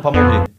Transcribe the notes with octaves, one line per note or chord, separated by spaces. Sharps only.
F2 B3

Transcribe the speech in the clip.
pra morrer.